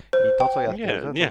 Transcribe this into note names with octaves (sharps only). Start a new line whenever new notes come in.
C5
G5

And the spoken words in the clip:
I to, co ja Nie, twierdzę, nie.